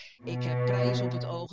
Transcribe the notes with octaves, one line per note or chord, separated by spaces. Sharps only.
B2